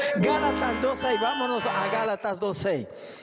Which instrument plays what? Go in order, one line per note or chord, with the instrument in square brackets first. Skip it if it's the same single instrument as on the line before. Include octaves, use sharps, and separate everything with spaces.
[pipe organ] D#2 G#3 C6 [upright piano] C4 D#4 G#4
[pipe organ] A5 F#6 G6
B2 D#3 G3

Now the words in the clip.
Gálatas 2.6, vámonos a Gálatas 2.6.